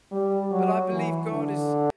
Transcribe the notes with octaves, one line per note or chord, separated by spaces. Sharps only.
G3
F#3
E3
D3